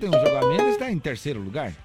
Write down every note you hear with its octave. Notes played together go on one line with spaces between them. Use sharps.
D#5
D5
B4
G#4